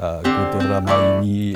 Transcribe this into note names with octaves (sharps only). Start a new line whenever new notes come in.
D3 C4 G4 C5
C4
E3 A3 D5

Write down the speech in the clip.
kultura má jiný